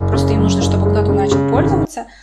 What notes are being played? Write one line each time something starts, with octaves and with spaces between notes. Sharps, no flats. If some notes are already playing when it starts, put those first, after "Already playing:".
Already playing: F#1
C#3
F#2
F#1
G#3
C#3
C#3
G#1